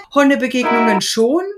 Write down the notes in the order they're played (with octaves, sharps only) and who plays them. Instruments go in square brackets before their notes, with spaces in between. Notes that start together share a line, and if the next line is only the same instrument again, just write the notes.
[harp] D#4 F#4 A#4 [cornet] E4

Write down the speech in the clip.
Hundebegegnungen schon.